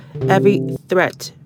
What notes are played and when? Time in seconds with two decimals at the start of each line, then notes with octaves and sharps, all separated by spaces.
0.15 D3
0.21 C3
0.28 E3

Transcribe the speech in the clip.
Every threat